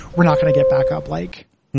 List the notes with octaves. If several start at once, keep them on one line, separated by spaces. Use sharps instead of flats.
C5